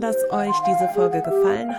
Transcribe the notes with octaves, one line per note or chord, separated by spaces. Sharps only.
C5
F#5
C6
F5
G#4
F#5
G4